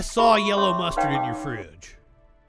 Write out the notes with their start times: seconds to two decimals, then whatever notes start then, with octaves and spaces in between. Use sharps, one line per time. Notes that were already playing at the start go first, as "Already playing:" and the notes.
0.18 E4 F#4 G#4 E5 B5 C#6
0.57 C#4 C#5 E5 C6 D6
0.97 D#4 B4 C#5 F5 G5
1.15 D6